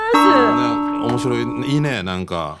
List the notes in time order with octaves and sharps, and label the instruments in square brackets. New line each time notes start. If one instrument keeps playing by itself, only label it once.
[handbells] D4 A#5 C#6 E6